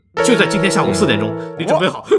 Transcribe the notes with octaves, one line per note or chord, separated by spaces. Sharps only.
E3 A4 A#4 C#5